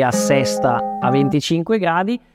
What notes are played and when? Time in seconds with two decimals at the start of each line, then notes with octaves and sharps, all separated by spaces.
0.12 G#3 C5
0.35 C5
0.57 G5
0.79 G5
1.02 G3 G5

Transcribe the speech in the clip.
assesta a 25 gradi,